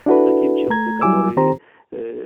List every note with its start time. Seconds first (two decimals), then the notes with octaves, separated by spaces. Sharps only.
0.06 D4 E4 F#4 A4 B4
0.70 A3 A#5 G#6
1.01 F#3 G3 E4 G#5 D6 E6
1.37 D#3 C4 G4 C5 A#5